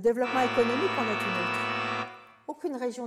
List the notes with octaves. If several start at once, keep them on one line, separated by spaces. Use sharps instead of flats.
A2 A#3 B3 F#4 D6 E6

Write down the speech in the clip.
développement économique en est une autre. Aucune région